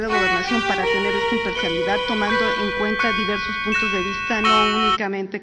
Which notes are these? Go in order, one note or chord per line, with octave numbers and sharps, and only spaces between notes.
F#4 C#6 F#6 B6
G4
A#4 A#6 D7 F#7
B4 F#6 C#7 G7
C#6 G6 B6
C#6 F#6 C#7
F#6 A#6 E7
F#4 C#6 E6 A#6 C#7 G7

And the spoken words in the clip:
de Gobernación para tener esta imparcialidad, tomando en cuenta diversos puntos de vista, no únicamente